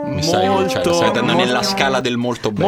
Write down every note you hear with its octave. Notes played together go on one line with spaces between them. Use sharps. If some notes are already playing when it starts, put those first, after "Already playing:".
Already playing: D4
C4
G#3
B3
G#3
B3
G#3
G3